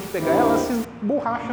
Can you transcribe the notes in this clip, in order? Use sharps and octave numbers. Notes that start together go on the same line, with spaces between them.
G2 D#3 A#3 C4 E4 G4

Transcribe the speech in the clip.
de pegar ela, ela se esborracha